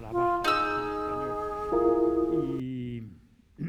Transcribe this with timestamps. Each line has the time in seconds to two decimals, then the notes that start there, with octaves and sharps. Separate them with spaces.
0.12 F4
0.44 D#4 G#4 E6
1.72 E4 F4 A#4